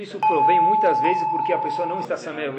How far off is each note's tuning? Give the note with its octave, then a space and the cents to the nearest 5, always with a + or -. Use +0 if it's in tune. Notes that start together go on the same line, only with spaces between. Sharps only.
A5 -35
A5 +45